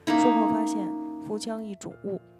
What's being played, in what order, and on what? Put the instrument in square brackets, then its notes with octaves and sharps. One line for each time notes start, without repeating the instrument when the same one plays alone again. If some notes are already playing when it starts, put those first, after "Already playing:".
[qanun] A#3 C#4 D#4 E4